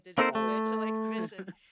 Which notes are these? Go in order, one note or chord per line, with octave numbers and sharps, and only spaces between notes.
A#3 C4 D#4 A4 A#4 C5
A3